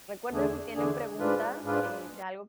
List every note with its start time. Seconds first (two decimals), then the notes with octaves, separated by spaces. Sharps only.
0.30 E2 D3 A3 D4 G#4
0.75 E2 D3 A3 D4 G#4
1.19 G#2 G#3 D4 F4 B4
1.64 G#2 G#3 D4 F4 B4